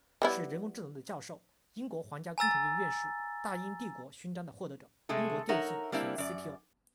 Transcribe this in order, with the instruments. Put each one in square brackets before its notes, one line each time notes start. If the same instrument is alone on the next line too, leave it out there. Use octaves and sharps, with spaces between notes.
[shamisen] G3 B3 E4
[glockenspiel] G#5 A#5 E6 A6
[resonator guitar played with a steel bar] C3 G#3 A3 G#4 A4
D#4 A#4 C#5 E5 F#5
G3 A#3 C4 D4 E4
F#2 D5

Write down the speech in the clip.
是人工智能的教授，英国皇家工程院院士。大英帝国勋章的获得者，英国电信前 CTO